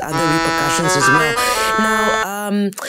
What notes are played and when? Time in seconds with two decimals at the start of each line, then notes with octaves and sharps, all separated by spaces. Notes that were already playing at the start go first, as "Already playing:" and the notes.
0.11 E3
0.83 F#3
1.01 E3 G3
1.13 B3
1.18 A#3
1.36 B3
1.55 A3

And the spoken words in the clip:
other repercussions as well. Now, um,